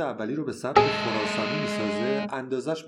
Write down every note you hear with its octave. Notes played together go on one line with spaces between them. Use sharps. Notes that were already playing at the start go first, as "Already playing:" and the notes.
G#3 G#4 A4